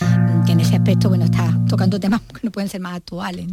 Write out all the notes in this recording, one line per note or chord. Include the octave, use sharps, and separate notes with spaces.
A#2 F3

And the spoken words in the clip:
mm, que en ese aspecto, bueno, está tocando temas que no pueden ser más actuales,